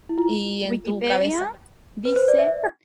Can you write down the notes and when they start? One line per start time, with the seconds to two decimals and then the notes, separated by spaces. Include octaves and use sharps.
0.09 E4
0.18 F4
2.05 B4
2.16 C5
2.28 D5
2.38 E5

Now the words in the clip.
y en tu cabeza. Dice,